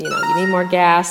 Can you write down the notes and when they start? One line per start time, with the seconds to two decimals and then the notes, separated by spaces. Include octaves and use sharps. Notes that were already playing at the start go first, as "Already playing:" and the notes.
0.05 F#6
0.11 E6
0.17 F6
0.23 A#5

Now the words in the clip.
you know, you need more gas.